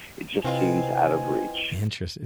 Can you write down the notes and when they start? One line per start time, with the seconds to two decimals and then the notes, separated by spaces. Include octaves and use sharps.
0.45 C3 C4 E4 F4 B4 D#5 G#5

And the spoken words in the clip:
It just seems out of reach. Interesting.